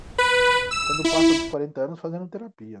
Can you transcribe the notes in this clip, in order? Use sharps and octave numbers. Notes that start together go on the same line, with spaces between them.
B4
E6
E4